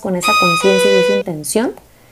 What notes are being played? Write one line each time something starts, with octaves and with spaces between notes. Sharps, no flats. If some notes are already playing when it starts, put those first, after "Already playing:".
D#6
B4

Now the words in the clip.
con esa conciencia y esa intención,